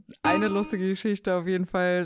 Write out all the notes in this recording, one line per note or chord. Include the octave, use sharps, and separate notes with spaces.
D#4